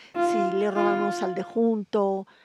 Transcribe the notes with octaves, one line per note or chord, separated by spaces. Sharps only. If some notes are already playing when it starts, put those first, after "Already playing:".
F4
F4